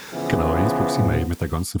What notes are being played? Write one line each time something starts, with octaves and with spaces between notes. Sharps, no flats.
C#3 E3 F3 B3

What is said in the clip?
Genau, Innsbruck sind mhm. wir eben mit der ganzen